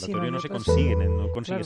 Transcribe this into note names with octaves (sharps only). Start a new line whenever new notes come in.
D6
E2 A4 B4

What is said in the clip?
laboratorio no se consiguen, sería- no consigues